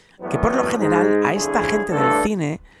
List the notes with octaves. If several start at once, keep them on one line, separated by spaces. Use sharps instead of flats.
F#2 A2 E3 F#3 G3 B3
G#2
C2 F2 D3 C#4 E4 G#4
A1 D2 G2 D4 A4